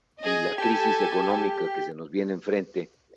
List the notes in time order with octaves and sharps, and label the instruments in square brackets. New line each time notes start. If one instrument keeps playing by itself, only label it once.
[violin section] G#4 D#5
[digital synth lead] G4 [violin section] A4 G#5